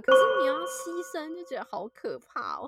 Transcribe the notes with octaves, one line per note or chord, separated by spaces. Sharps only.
C5 C#6